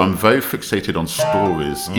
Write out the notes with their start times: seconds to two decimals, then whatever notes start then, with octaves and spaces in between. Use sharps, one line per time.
1.19 D#3 A3
1.45 G4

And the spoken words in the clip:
I'm very fixated on stories, mm-hmm.